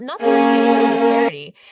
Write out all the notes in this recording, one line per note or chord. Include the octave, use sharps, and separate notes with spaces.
A#3 C#4 G#4
A#3 C#4 A#4